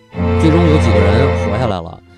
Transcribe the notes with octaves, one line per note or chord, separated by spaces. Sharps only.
F2 A#2 A#3 A4 C5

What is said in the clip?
最终有几个人活下来了，